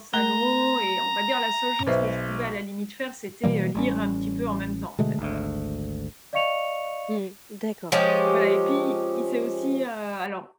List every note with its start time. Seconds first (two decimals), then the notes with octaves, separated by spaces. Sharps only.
0.13 A3 A#4 A#5 G7
1.87 B1 B4 C5 E5
3.44 B2 E3 G3 A#3
3.75 A1 G3 C#4
4.99 B2 D3 G#3 A3
5.18 G#1 D2
6.33 D5 D#5 F5 C#6 C#7 F7
7.92 F3 G#3 C#4 G4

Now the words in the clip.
salon. Et on va dire la seule chose que je pouvais à la limite faire, c'était euh, lire un petit peu en même temps, en fait. Mmh, d'accord. Voilà, et puis il s'est aussi, euh, alors